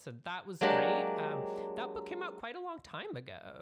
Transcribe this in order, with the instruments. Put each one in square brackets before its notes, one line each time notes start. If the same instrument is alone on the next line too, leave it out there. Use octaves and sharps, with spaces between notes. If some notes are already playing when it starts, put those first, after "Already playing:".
[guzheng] F#3 G#3 A#3 D4 G4